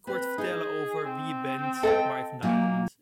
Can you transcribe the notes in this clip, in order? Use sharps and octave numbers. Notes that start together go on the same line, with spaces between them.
C4 B4
D#4 G#4
C4
A4 D#5 F5 G5
A#2 F#3 A#3 D#4